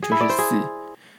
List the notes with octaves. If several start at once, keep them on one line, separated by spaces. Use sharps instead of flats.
G#4
E4
D5
C5
G#4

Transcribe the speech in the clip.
就是四，